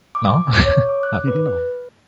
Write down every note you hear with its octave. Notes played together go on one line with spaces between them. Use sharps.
D6
C#5
D6
F#6
B4